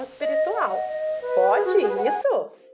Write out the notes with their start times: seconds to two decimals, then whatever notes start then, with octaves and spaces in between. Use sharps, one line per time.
0.21 D#5
0.47 D#5
0.55 F#5
0.72 D#5
0.89 D#5
1.22 B4
1.55 G#4
1.65 F#4
1.81 G#4
1.89 B4
1.97 F#5
2.06 G#5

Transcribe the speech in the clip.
espiritual. Pode isso?